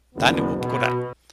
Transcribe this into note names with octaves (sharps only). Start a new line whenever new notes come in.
F#1 D#2 B3
B2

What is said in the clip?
దాన్ని ఒప్పుకున్నారు.